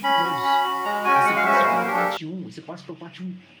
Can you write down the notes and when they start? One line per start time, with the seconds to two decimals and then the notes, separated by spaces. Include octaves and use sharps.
0.04 C#4 B5
0.24 F#4
0.44 C#4
0.64 F#4
0.85 G#3 A#5
1.05 C#4 F#4 G#5
1.15 G5
1.25 G#3 F#5
1.36 F5
1.46 C#4 F#4 E5
1.53 B4
1.56 C5
1.66 A#3 B4
1.76 A#4
1.87 D4 G4 A#4
1.97 A4